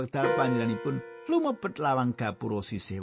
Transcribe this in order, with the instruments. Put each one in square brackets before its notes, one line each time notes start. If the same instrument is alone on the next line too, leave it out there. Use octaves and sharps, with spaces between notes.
[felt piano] F4 A#4 B4